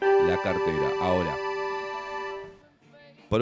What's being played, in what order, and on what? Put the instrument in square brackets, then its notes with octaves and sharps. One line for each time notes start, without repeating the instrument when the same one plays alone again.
[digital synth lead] G4 [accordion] D5 A5 B5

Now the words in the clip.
la cartera. Ahora, por